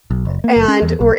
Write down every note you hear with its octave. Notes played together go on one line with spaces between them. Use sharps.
B1
F#1
A#3
F#1
C#4
E2
B1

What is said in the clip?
and we're